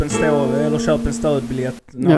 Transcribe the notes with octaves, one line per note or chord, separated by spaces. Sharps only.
A#3 E4 A4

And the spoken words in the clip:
en, stå, eller köp en stödbiljett när Ja.